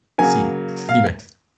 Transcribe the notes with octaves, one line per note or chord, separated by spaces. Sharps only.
C#3 F#3 A#3 G#5
F5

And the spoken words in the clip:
sí, dime.